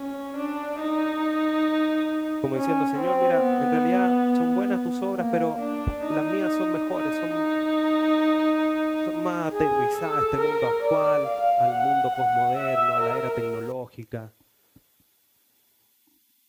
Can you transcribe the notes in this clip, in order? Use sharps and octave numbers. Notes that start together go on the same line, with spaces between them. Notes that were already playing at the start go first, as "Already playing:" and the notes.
Already playing: C#4
D4
D#4
C#4
C4
B3
A#3
D4
D#4
D#4
D#4
G#4
A4
A#4
D5
F5
F#5
F#5
E5
A#4